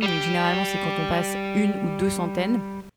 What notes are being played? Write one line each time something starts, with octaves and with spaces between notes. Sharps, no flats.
G3 G4